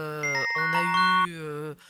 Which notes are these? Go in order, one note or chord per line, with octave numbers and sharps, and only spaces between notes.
C7
A#5 A#6
C#6 F#6
A#5
C#6 F#6